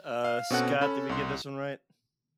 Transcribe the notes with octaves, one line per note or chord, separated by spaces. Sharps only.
F5
B2 C4 C#4 A4 F#5 F#6
C#4 A4 B5
C2 C6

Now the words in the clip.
Uh Scott, did we get this one right?